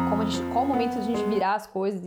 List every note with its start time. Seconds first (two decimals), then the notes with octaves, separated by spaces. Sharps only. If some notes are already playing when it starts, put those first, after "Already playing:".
Already playing: F2 A#5
0.33 F3
0.74 B3
1.14 G#3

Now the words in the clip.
Como a gente, qual o momento de a gente virar as coisas.